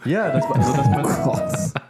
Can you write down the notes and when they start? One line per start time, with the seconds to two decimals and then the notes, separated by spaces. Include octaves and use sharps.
0.25 G#3 E5
0.42 B3 A#5
0.59 A#2 G#5
0.75 A#2 G#5
0.92 E3 F#5
1.09 B3 E5
1.25 F#2
1.37 D#5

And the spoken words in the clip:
ja, das war also, dass man Gott.